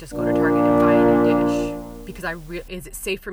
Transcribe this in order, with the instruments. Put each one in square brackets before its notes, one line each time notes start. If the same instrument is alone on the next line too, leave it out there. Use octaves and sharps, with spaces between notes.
[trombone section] A#2 F3 A#3 D4